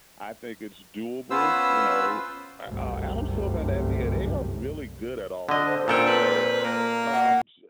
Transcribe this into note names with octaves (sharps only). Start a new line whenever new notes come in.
B3 C#4 F4 B4 C5 E6
G1 C2 F#2 C3 G3 A3
D3 D#5
C5
A#2 C#4 D4 A4 G5
F2 B4
A#3
F#5